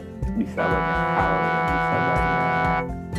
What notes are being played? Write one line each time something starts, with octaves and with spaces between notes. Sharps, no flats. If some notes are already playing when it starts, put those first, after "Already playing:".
E3 F#5